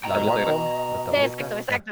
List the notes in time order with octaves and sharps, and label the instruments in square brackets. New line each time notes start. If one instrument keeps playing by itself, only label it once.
[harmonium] B2 [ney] D#5 [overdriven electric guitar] G5 A#5